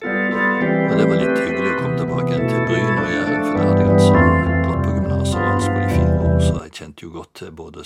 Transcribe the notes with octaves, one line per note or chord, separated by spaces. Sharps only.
G3 B3 F4 A4
G3 B3 F4 A4
E3 G3 C4 G4
E3 G3 C4 G4
A3 C4 G4 B4
A3 C4 G4 B4
C3 E3 B3
C3 E3 B3
B2 A3 E4 A4
B2 A3 E4 A4
F3 A3 D4 A4
F3 A3 D4 A4
G2 E3 G3 B3
G2 E3 G3 B3
F2 E3 A3 C4 F4
F2 E3 A3 C4 F4
F2 C3 G3
F2 C3 G3
G2 F3 B3 F4
G2 F3 B3 F4
E2 C3 E3 G3
E2 C3 E3 G3